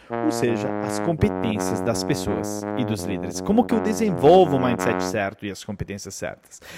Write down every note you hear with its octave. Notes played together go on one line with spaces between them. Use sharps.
A#2
G#2
F#2
F#2
F#2
G#2
G#2
F2
F#2
F#2
F2
F#2
F#2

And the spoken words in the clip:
ou seja, as competências das pessoas e dos líderes. Como que eu desenvolvo o mindset certo e as competências certas?